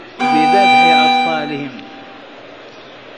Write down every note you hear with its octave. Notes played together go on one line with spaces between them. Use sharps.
B3 G5